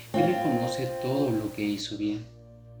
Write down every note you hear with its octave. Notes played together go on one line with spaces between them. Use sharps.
C4 F4